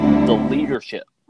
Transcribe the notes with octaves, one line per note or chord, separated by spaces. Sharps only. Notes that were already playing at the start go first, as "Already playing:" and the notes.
Already playing: D2 D3 G3 C4 E4